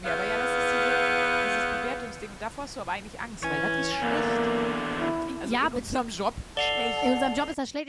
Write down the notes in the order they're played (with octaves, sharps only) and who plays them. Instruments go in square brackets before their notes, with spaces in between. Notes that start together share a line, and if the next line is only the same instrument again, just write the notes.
[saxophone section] E2 B3 F5
[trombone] E3 [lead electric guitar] C#5 G#5
[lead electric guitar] E2 D3 [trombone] A#3
[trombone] E4
[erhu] A4 [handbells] D5 [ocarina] F#5 [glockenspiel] C7 F7 G7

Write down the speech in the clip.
mir? Aber ja, das ist diese, dieses Bewertungsding und davor hast du aber eigentlich Angst, weil das ist schlecht. Also ja, in unserem Job schlecht. in unserem Job ist das schlecht.